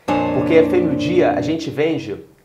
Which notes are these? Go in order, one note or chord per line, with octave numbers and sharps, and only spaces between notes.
F2 A#2 D4 C5 C#5 G#5